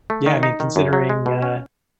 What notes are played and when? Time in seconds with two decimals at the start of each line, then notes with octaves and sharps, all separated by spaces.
0.10 A3
0.26 D#3
0.43 D#4
0.60 D#3
0.76 F#2
0.93 F#3
1.09 G#3
1.26 B2
1.42 C#4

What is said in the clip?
yeah, I mean, considering uh,